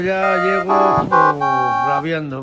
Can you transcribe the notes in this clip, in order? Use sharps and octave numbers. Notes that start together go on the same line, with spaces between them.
D#5 F5
D4 E4 F#4 G#4
C#4 G4 B4 C5
C#4 G5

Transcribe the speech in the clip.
ya llego rabiando,